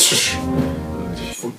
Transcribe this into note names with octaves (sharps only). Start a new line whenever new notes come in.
F1 D#2 C4
A#3
A1 A2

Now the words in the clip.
sh- Fuck